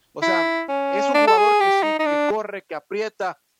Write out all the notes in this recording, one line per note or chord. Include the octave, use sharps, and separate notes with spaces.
E4
C#4
D4
A4
G#4
G4
D#4
D#4
D4